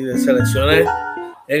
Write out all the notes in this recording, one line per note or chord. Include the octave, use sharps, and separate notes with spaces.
F3 B3 C#4
A2 F6 G#6
E2
D4 G#4 B4
F#5 G5 A5 A#5 F6 F#6
F4